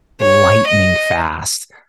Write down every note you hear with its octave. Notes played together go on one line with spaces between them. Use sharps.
C#5
D#5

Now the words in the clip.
lightning fast.